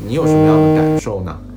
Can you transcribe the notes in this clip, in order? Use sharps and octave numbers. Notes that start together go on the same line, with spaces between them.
D#3